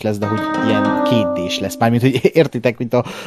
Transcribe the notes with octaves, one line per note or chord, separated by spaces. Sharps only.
D#4
D#4
C4
D#4
D4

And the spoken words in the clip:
lesz, de hogy ilyen kétdés lesz. Mármint, hogy értitek, mint a,